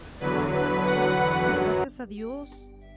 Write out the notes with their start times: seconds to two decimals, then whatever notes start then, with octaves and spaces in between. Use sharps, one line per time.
0.20 E2 D3 F#3 B4
0.52 B4
0.83 F#5
1.46 F#2 F#3